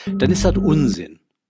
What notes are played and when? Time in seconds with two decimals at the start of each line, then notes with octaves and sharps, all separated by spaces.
0.07 G3
0.23 G2
0.39 G1
0.55 G3
0.70 G3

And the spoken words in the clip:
Dann ist das Unsinn.